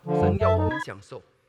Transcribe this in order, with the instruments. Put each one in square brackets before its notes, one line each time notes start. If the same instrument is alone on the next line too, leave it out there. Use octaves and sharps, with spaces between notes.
[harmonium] D3 F3
[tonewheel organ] F#2 G3
[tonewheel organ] F#2 A4 [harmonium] E5 A5
[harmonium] D#4
[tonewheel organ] B5 G#6